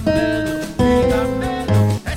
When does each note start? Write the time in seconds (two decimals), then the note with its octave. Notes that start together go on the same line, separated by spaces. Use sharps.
0.06 D#4
0.79 B3
1.02 C4
1.68 G#2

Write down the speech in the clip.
medo, e dá medo. É